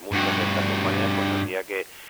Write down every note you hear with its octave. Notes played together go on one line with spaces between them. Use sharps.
G2 F#4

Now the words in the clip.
muchas de estas compañías, pues hacía que